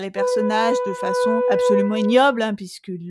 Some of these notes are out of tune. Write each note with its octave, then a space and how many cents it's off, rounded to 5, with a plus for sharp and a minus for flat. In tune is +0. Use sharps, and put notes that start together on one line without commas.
B4 +10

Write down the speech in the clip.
les personnages de façon absolument ignoble, hein, puisqu'ils